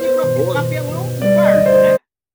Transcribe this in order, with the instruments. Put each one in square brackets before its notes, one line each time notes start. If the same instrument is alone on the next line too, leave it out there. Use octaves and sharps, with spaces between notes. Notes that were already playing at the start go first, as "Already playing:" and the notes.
Already playing: [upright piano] B3 [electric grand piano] C5
[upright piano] B2
B2
B2
[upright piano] G3 [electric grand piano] D5
[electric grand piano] D#5
[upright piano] D2
[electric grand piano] C5